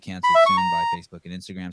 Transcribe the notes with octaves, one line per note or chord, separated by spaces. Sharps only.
B5
E5
C#6
A#5